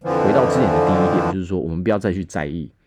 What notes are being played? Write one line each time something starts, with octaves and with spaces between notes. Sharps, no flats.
F2 D3 E3 F3